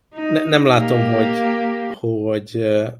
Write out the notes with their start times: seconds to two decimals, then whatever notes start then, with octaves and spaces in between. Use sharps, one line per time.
0.14 D#4
0.77 A#3 G4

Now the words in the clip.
ne, nem látom, hogy, hogy